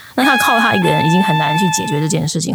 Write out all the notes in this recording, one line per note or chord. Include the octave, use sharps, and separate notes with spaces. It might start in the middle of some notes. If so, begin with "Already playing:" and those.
G#5
A5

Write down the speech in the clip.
那她靠她一个人已经很难去解决这件事情。